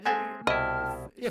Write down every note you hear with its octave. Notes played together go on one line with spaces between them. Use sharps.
G#3 C4 A4 E5 F#5 G#5
C2 B2 E4 D#5 G5 A5 F6